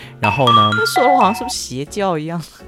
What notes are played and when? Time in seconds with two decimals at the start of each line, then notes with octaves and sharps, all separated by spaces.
0.24 A#5
0.47 D6
0.72 F6
0.96 F#5
1.21 A#5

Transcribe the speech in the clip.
然后呢，他说的我好像是不是邪教一样？